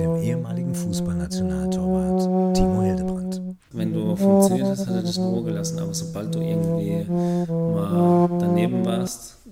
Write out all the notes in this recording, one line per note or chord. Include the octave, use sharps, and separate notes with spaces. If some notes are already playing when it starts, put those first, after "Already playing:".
Already playing: E3
F3
F#3
F3
E3
F3
G3
F#3
G3
G3
F#3
F3
F#3
E3
E3
F3
E3
F3
F3
F#3